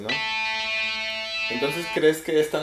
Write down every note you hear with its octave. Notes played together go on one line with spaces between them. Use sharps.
E5 A5